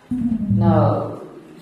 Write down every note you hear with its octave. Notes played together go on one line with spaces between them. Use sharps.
B3
A#3
A3
G#3
A2 G3
A2 G3